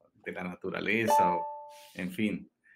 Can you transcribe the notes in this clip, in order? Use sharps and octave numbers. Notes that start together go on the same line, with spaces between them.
D5 A5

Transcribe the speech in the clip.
de la naturaleza, o, en fin.